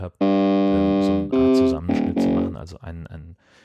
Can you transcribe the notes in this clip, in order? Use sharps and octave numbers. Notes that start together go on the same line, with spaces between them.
G2
C3
D#1
F#1